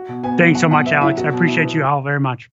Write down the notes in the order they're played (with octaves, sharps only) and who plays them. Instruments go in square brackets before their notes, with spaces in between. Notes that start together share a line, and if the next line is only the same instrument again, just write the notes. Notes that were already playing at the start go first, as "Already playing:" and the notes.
Already playing: [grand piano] F#4
B2
[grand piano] B3 [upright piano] G#5
[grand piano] F#3
[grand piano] F#4 [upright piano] F#5
[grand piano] B2 [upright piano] F#5
[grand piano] B3 [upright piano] E5
[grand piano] F#3 [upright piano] E4
[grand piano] B2 [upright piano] F#4
[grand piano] B2
E4
B3